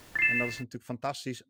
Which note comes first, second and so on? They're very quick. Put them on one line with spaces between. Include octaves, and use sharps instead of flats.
A6 C7 E7